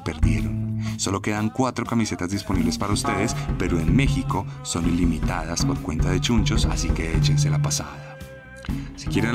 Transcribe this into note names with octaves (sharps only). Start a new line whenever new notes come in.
A2
A#2
C3
C#3
C3
D3
C3
D3
D3
C#3
B2
A#2
B2
C#3
D3
D3
E3
D#3
D#3
D3
C#3
D#3
D3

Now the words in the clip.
perdieron. Solo quedan 4 camisetas disponibles para ustedes, pero en México son ilimitadas por cuenta de Chunchos, así que échense la pasada. Si quieren